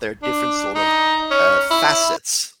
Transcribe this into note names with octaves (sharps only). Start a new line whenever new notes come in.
D4
D#4
C#4
E4